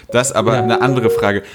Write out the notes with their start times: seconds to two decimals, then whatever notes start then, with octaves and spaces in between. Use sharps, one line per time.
0.09 C#5
0.25 C#5
0.40 F#4
0.56 F#4 F#5
0.72 F#4
0.88 C#5
1.04 A#4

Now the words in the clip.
Das aber ja. eine andere Frage.